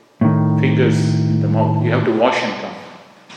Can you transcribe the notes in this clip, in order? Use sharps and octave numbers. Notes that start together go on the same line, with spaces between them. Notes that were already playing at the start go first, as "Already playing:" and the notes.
A2 D#3